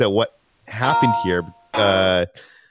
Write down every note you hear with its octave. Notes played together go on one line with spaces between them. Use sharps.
A#3 F4 A#4
C#3 E3 G#3 C#4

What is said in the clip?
at what happened here. Uh,